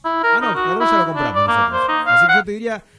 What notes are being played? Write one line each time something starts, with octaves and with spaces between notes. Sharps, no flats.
E4
A#4
D#4
F#4
E4
D4
D5
A#3
C5
D#4
F5
F#5